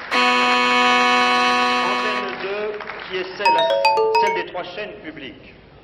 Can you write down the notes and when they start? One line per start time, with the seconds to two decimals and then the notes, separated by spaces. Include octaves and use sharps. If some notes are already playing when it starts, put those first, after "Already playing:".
0.12 B3 F#4
3.45 A#5
3.58 E5
3.70 C#5
3.85 A5
3.97 A4
4.15 A#5
4.27 C#7